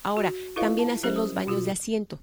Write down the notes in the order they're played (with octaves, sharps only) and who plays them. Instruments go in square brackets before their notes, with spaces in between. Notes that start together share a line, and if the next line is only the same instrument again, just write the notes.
[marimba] F#4
E4 F4 A4 B4 D#5 F5
A5
F#3 C#4 G4 A#4 C5 E5
D#6
B2 F4 F#4